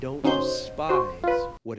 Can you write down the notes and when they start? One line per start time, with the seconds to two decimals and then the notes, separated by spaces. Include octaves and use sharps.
0.24 D3 C#4 D#4 F#4 C5 G6
0.89 F#4 C5
1.24 F4 B4